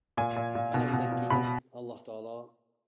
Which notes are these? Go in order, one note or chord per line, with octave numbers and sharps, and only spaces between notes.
A#2 G#5
A#2
A#2
B2
B2
B2
B2 B5